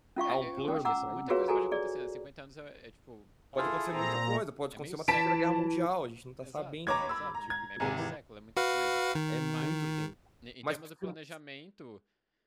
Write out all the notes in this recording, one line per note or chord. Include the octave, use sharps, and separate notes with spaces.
C#4 F4 F5 C#6
C#4
F#5 A#5 D6 E6
F4 F#4 G#4 B4 C#5 F5
F#4 G#4 A4 G#5 A#5
G#4 D5
E4 F4 G#4 A4
A#2 C4 A#5
E3 A5 B6 D7
D#2 B4 C#5 A#5 D6 G#6
B5 E6
A#5
G#6
G#1 C3 G#4 G#5 A#5
E3
F#4 B4 F5
D#3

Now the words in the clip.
é, Há um plano eu acho que assim, muita isso. coisa pode acontecer, né? 50 anos é, é tipo. Pode pô, acontecer muita coisa, pode é acontecer uma século. terceira guerra mundial, a gente não tá exato, sabendo. Né? Exato, né? tipo, é então, meio século, é muita coisa. É Mas, muito tempo. Em Mas, termos do planejamento,